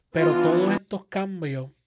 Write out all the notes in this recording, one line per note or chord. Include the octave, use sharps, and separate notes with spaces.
E3 B3 D4 F4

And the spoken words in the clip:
Pero todos estos cambios